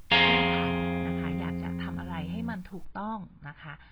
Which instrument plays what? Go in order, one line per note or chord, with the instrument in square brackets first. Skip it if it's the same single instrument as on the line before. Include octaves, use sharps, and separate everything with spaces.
[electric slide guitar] F2 C4 G#4 F5 A#5